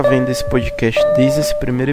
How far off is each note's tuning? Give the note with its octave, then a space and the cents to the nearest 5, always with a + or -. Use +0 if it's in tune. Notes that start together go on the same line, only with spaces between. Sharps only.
D5 -30
D5 +30